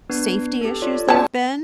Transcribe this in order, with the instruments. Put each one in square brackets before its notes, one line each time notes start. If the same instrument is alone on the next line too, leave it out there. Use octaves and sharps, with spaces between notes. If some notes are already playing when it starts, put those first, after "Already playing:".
[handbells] B3 D4 B4
G4 A4
F4 C#5 D5
[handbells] C#4 D5 [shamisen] C#5 A5